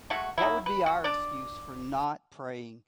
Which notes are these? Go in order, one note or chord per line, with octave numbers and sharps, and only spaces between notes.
G#3 A3 F#4
D#3 F#3 A#3 E4
B4
F#4
D4 D5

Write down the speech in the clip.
What would be our excuse for not praying